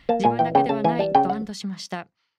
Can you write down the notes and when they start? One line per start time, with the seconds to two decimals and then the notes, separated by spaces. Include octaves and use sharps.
0.09 A#3 A5
0.24 A#2 G#5
0.39 E3 G5
0.55 C#3 G5
0.69 C#3 A5
0.84 E3 G#5
0.99 G3 A5
1.15 C#3 G5
1.30 F#5